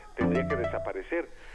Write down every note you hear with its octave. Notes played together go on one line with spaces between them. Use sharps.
F2 D3 F3 D5
E5
D5
E5